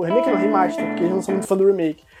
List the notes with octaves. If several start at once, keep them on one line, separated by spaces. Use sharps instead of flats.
E4
D3 A3 D4
B2 A3 D4
B2 A3 D4